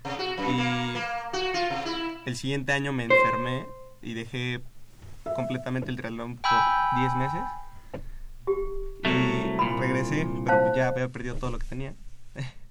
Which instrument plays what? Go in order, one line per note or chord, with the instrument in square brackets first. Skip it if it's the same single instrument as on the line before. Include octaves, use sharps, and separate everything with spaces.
[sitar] C3
F#4
F#2
A#3
A#3
F#4
F4
C3
E4
[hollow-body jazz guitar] C5
[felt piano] E5
[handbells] G5 G#5 B5 E6 G6
[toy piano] G4
[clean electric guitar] C2 F#3 A3
[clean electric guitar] C2 A#2 [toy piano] B5
[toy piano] C5 F5 A5